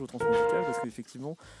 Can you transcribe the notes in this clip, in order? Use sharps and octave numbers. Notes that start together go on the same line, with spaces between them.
F4 A#4 C5 F5